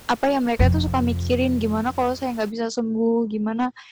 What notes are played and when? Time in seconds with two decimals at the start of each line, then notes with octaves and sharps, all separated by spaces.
0.59 F2 C3